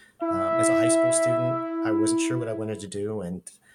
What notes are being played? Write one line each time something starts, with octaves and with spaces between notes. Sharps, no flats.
E4 E5